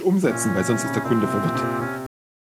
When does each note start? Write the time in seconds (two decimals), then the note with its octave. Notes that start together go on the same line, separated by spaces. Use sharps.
0.24 C3
0.29 A#2 C#4
0.57 A#2
0.67 C3
0.86 C#3
1.05 A#2 C4
1.24 C3
1.42 A#2
1.55 C3
1.62 A#2
1.80 C3 C#4